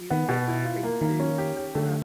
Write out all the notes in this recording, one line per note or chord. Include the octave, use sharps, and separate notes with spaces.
D#3 B3
B2
E4
F4
A#3
D#3 A#3
C#4
G4
G4
D3 A3